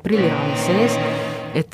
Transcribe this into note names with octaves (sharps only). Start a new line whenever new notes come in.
A#2 D#3 E3 C4 C#4